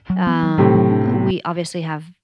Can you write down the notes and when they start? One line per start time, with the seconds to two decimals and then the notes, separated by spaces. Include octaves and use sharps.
0.10 F#3
0.27 B3
0.43 F#3
0.58 A2 C3 F#3
0.74 F#3
0.91 D4
1.08 B3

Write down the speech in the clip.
Um, we obviously have